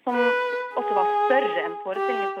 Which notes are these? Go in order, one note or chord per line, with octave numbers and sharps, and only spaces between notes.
B4
G#4
G4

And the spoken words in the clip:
som også var større enn forestillingen, så